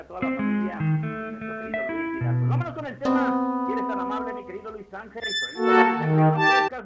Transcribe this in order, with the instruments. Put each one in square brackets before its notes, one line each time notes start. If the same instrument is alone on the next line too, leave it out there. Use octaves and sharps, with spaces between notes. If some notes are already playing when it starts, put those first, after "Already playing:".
[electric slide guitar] C4
G#3
D#3
A3
A3
E5
E4
B2
[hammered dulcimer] B3 [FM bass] C4
[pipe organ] A6
A#3 F#4 A4
D#3
G4 A5